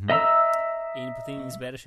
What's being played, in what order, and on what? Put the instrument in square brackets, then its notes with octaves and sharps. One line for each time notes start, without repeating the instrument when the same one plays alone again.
[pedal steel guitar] D#5 E5 A#5 E6